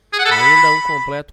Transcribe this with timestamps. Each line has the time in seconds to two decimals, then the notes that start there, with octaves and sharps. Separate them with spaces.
0.13 G#4
0.19 F#5
0.25 A4
0.31 B5